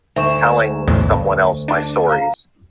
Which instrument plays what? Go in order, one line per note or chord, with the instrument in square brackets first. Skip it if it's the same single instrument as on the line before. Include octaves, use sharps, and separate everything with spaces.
[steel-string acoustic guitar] D2 [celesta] E5 C#6 E7
[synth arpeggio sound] B1 E2 A2
D4
[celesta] F5 A#5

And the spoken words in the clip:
telling someone else my stories